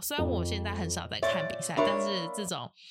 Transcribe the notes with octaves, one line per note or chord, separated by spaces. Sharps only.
F2
A#2 C#5 D5 E5
A#3 D4 A#4 C#5 E5 B5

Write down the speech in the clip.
虽然我现在很少在看比赛，但是这种